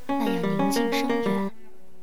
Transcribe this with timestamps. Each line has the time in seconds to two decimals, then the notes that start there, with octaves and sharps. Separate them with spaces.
0.09 C#4
0.27 A#3
0.43 G3
0.59 C#4
0.76 A#3
0.92 C#4
1.10 A#3
1.26 G3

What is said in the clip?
那样宁静深远。